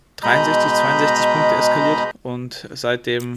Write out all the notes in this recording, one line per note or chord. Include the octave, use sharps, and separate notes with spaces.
B2 G#3 D#5 A#5 B5 G6